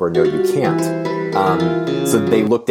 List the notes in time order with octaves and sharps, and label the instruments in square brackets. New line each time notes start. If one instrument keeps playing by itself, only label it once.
[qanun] F#4
G3 F4
E3
C5
G3 B4
A#4
E3
F4
C#3
F#3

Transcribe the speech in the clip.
or no, you can't. Um, so they looked